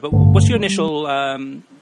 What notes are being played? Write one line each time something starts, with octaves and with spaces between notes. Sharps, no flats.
A1 G2 D3 A3
G3